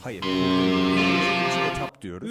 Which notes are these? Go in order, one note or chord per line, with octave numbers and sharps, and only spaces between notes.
F#2 C3
F3 F4